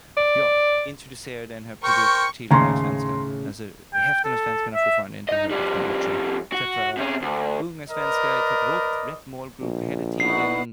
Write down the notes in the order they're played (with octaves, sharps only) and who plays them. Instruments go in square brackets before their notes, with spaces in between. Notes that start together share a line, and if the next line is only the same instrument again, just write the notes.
[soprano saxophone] D5
[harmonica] A#4 C5 G5 [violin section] C#6
[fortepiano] D#2 [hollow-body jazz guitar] A2 C#3 [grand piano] A#5 C6
[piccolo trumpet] G5
A4
E5
[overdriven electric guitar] D#4 D#5
F2 G3
F#4
C3 C#4
D2
[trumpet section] A#4 B4 D5 D#5
[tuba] A#1
[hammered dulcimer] D3 B3 C#6 [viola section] D#4 E4 F#5 [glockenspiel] C7